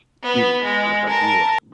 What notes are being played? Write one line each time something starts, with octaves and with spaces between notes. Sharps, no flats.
B3
G#3
A#4 A5